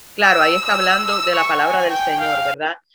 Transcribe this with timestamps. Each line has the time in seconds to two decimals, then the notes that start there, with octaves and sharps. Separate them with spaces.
0.23 E6
0.66 E6
1.07 E6
1.36 C#6
1.63 G#5
1.91 G5
2.20 F5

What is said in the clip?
Claro, ahí está hablando de la palabra del Señor, ¿verdad?